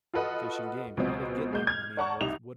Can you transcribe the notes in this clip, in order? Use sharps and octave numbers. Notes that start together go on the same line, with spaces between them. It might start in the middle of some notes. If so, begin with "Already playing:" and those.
F4 F#4 A4 B4 D#5 F#5
C#2 B2 F#3 B3 C4
B2 G#3 A#3 G6
F6 G#6
C#5 D5 F#5 A5 A#5 C#6
C2 D#4 G4 F7